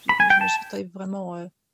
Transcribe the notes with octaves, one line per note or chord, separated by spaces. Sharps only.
B5
G#5
G5
A5